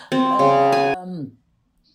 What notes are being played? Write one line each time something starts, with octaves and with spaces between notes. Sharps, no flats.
C4
C#3
G#5